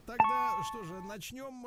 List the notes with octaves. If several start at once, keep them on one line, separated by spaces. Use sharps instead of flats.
A5 C#6